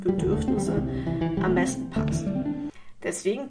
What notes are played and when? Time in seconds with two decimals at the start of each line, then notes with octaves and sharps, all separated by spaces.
0.08 G3
0.18 E1 D2 D3 E3
0.32 A3
0.48 C4
0.58 G3
0.67 E3
0.77 C2 D3
0.81 C3
1.07 E3
1.21 E3
1.36 E1 E2 C3 G3
1.47 A3
1.56 C4
1.96 E1 D2 D3 A3
2.11 E3
2.26 G3
2.36 C4
2.46 D4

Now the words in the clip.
Bedürfnisse am besten passt. Deswegen